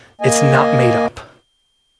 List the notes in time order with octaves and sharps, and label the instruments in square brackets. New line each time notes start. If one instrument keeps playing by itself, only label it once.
[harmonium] A#3 D#5 G#5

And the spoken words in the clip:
It's not made up.